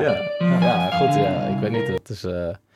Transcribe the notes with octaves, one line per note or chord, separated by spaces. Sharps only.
D5
F3
G#5
F5
D3
C2
A#4